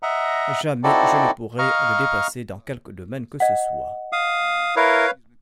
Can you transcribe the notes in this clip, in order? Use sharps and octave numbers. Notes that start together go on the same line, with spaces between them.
D#5 E5 F#5 A#5
C4 D#4 E4 F#4 A4 D5
D#5 F5 A#5 C#6 F6
D#5 F#5
F5 D#6
E4 A#4 B4 C#5 F5